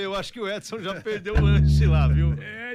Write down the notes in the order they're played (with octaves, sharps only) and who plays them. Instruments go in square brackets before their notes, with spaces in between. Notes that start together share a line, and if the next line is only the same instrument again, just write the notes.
[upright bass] D2 D#4